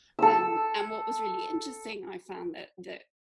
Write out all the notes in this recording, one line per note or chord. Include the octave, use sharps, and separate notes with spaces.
A4 E6